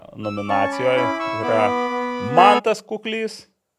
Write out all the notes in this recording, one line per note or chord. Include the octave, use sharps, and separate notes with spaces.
E6
D6
C#4 A5 C#6
B5 D6
E4 B5 D6
C#6 E6
B3 B5 D6
B3
A4 G#5 B5